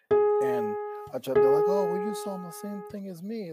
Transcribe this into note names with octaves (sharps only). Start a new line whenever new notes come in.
G#4
G#4